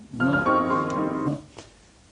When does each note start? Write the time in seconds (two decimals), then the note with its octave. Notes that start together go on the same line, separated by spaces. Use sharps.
0.20 F3 F6
0.33 F6
0.45 C4 D#4 C#6
0.70 D#3 C6
0.96 G3 C4 D#4